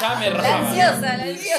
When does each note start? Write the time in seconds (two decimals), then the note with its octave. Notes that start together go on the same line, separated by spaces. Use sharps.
0.09 B2
0.26 G3 A#3 C5 D5
0.38 D#5
0.44 B2 C5 D5
0.61 G3 A#3
0.80 C#3
0.97 F3 G#3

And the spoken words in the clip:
ya me rajaba. ansiosa, la ansiosa.